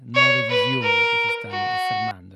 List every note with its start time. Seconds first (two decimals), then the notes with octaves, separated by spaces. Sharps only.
0.15 C#5
0.49 B4
0.82 A#4
1.51 F#4